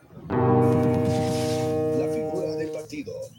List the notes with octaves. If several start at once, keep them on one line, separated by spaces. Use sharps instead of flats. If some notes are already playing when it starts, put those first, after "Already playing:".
G2 B2 D#3